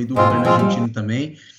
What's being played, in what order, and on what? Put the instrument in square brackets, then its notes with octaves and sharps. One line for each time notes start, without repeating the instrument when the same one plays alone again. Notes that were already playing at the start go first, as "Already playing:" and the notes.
[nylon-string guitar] G#2 [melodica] G#3 C4 F4
[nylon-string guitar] D#3
[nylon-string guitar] F3 [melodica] G#3 C4 F4
[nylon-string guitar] G3